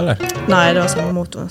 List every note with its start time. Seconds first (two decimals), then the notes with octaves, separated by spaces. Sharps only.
0.20 F4 F#4
0.35 E2 C#3
0.50 C#3 C#5
0.62 G3 B3 C#4
0.82 C#3 G3 G4
0.96 A#4 D#5